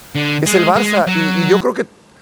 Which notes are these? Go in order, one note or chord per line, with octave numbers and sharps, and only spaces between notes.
D3
G#3
G#3
F#3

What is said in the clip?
Es el Barça. Y, yo creo que